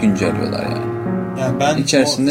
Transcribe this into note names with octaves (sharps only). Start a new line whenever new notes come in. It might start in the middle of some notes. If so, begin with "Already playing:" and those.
Already playing: A#1 G#2
G#2
A#2
F#3
C#4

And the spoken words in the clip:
güncelliyorlar yani. Yani ben İçerisinde